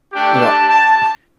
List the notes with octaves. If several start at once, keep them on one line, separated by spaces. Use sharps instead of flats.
A3 D4 G4 G5
A5
A5